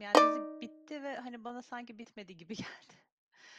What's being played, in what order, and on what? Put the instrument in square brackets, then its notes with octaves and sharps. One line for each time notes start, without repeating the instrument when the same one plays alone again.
[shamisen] D#4 D5